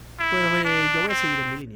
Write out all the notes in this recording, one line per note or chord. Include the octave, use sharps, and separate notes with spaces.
E4
D4
C4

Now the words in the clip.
Pues eh, yo voy a seguir en mi línea.